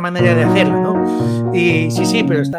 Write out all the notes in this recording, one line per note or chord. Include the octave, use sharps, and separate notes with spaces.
A#2
F#3 D#4
F#3
A#3 D#4 F#4
A#2
A#3 F#4
A#2
F#3 A#3 D#4
C#3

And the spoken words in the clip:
manera de hacerlo, ¿no? Y sí, sí, pero están